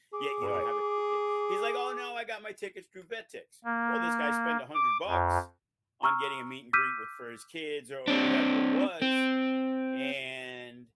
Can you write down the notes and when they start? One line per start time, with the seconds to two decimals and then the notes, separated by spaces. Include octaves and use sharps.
0.13 G#4 D6
3.65 A#3
4.75 D6
5.07 F2
6.03 A#5 C#6 E6 F6
6.73 D6 E6 F6 G6 B6 D#7
8.08 C4 D4
9.02 C4